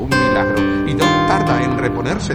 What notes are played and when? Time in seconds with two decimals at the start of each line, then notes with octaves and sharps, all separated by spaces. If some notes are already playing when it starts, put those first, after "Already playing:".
0.11 G2 C5
0.57 G2
1.01 D#3 F4
1.47 G2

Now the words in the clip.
un milagro y Doc tarda en reponerse